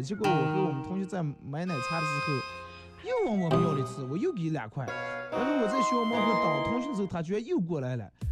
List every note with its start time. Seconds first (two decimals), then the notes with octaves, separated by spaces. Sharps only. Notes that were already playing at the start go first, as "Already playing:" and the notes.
0.24 D#3
1.68 C5 D#6
3.05 F#5
3.36 E5
3.51 C2 C3 D#6
4.88 B2 B4 C#5 F5
5.32 C4 D#4 F#4
5.72 C6
6.13 E3 A#3 D#4